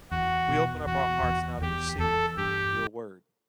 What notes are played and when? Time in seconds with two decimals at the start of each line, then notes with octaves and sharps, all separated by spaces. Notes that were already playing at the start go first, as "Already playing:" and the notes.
0.11 E2 F#4
0.49 B2
0.86 E2 F#4
1.23 E2
1.62 E2 G4
1.99 E2 A4
2.37 G2 G4